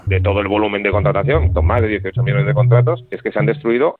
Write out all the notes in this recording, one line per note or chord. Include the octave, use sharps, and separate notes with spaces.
G2
F#2
F#2
D3
C#3
E2
F#2
E2
F#2
G2
B2
C#3
D3
C#3
B2
D3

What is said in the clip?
De todo el volumen de contratación, con más de 18 millones de contratos, es que se han destruido